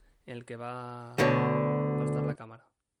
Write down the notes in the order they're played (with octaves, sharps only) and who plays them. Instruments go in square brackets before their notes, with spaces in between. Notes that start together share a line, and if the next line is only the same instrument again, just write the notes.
[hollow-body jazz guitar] D2 B2 D3 C#5